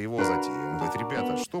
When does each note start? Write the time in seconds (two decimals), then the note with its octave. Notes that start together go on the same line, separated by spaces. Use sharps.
0.18 D4 F#4 A#4 B4
0.81 D4 A5
1.17 B3